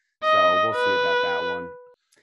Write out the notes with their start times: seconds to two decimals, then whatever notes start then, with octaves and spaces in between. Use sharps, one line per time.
0.24 D#5
0.75 B4